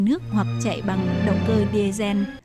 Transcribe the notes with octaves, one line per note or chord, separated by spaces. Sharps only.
A#2 D#6
F#2 B2 F3 G#3 D5 A5
C4 C#4 G#6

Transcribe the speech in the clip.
nước hoặc chạy bằng động cơ diesel,